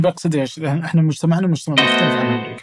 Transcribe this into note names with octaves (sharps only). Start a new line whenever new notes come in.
A3 B3 F#4 C5 D#5